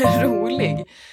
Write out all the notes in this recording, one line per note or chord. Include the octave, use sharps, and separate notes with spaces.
G#2 E3 F3 D5 F5 C6
F4
A2 D#3 G#3